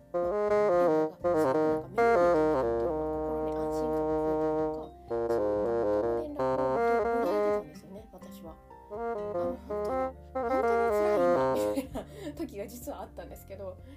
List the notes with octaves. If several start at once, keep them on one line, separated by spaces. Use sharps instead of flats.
F3
G#3
G#3
F3
D#3
F3
D#3
C3
D#3
A#3
F3
D#3
C3
A#2
F3
D#3
A#2
A#2
G#2
A#2
G#2
A#2
C3
C3
A#3
G#3
A#3
F3
G#3
G#3
A#3
G#3
F3
G#3
C4
C4
A#3
C4
A#3
G#3
F3
C3
G#2